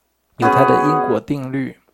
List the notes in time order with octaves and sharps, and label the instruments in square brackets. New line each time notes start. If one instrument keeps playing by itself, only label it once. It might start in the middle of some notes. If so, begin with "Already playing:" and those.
[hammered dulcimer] B3 C#4 F#4 G#4